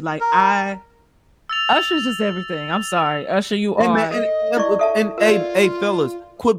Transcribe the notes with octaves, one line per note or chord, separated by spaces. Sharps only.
A#4
E6 A6 F7
A4 D#5
E4 D5 C#6
A4 E5 A5
F4 A#4 D5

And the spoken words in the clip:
Like I Usher's just everything. I'm sorry. Usher, you Hey are man, and, and, and hey, hey, fellas, quit